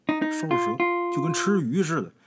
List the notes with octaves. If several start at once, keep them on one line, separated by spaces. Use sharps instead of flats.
D#4
D#4
F4
F4